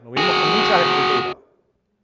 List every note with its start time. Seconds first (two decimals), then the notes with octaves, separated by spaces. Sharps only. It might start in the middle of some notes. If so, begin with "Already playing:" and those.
0.17 F#4 G#4